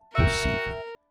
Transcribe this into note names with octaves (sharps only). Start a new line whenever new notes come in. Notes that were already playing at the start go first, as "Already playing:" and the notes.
F#4 A#4 E5 G5